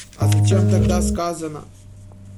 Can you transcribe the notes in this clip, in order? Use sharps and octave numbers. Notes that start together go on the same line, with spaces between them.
G#2
G#3
C2